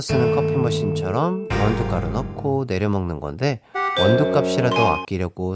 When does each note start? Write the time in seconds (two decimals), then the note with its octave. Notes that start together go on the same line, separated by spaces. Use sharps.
0.09 G2 D#3 A3 A#3
1.50 F#1 G#2 C3 F4 G4 A#4
3.75 G4 F#5
3.97 F#2 C5
4.72 G#5 C6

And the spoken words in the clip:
쓰는 커피 머신처럼 원두가루 넣고 내려 먹는 건데 원두값이라도 아끼려고